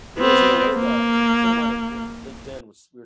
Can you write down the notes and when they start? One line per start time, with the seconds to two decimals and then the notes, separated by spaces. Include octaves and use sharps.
0.19 B3 C4
0.75 A#3